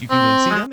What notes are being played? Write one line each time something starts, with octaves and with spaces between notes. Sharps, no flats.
C4
G#3